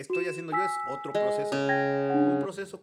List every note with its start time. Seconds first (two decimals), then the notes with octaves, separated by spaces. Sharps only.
0.10 F#4 E7
0.52 G#5 E6 B6
1.15 G#3
1.52 C#3
1.69 G5 G#6 A#6
2.10 D4 F#5